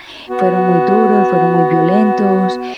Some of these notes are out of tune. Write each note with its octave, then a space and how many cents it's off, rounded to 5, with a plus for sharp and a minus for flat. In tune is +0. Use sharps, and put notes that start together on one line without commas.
B3 +0 F#4 +15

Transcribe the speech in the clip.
fueron muy duros, fueron muy violentos,